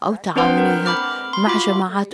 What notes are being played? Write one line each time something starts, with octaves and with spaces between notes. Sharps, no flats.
C4 D4 B4 C5 F#5 C6
A#4
B5 D6 F6
C6
F4 F#4 B5 D6